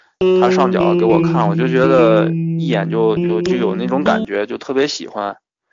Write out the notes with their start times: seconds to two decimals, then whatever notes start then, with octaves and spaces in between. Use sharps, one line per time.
0.21 F#3
0.80 F3
1.10 E3
1.84 E3
1.98 E3
3.17 F3
3.46 F#3
4.06 A3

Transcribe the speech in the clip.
他上脚给我看，我就觉得一眼就就就有那种感觉，就特别喜欢，